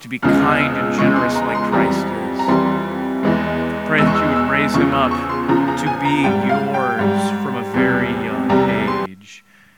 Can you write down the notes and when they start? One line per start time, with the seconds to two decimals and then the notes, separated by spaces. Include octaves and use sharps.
0.22 E2 C#3 F3 G#3 F6
0.42 F6
0.60 E6
0.98 E2 C#3 F3 G#3 C#6
1.16 C6
1.35 A#5
1.49 A#5
1.55 C6
1.72 F2 E3 G3 A#5
2.39 A#5
2.47 F2 E3 G3 C6
3.23 E2 E3 G#3
3.98 E2 E3 G#3 E6
4.07 C#6
4.15 E6
4.36 E6
4.74 E2 C#3 F3 C#6
4.92 E6
5.04 E6
5.11 C#6
5.29 C6
5.48 E2 C#3 F3 A#5
5.68 A#5
5.87 G#5
6.05 A#5
6.24 G#2 G3 G5
6.49 F5
6.74 G5
6.99 G#2 G3
7.74 E2 C3 G3
8.49 E2 C3 G3 A#5
8.88 C6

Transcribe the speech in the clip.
to be kind and generous like Christ is. Pray that you would raise him up to be yours from a very young age.